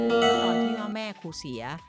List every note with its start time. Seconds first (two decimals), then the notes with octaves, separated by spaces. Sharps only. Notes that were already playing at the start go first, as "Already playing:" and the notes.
Already playing: A#2
0.10 A#3
0.22 E5 F#5
0.34 A#2